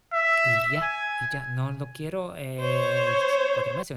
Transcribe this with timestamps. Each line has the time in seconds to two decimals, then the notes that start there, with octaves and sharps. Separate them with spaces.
0.12 E5
0.83 G#5
2.59 C5 C#5